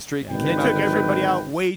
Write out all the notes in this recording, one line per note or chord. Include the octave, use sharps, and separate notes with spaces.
G#1 D3 D#4 B4 G5